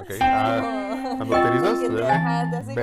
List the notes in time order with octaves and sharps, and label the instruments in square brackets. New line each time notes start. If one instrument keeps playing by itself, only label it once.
[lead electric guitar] C4 [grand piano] G5
[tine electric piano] F4 E6 A6 [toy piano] D#5 G5 [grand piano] C#6
[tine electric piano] E3 A5 A6 [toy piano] G#5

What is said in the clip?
Ok. Así Ah, como- cuando te erizas, ajá, bebé.